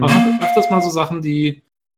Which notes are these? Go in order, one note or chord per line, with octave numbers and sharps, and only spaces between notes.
A#3
F5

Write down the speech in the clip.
Man hat öfters mal so Sachen, die,